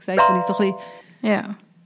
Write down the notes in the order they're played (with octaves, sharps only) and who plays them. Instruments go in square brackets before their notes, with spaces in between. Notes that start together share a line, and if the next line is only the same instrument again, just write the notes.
[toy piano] B4 D5 E5 F5 A#5 C6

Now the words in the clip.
gesagt, wo ich so ein bisschen, Ja.